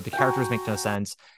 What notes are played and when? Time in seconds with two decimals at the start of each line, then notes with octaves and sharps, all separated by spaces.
0.13 G5
0.16 G#5
0.18 F#4
0.21 A#5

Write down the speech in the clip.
The characters make no sense,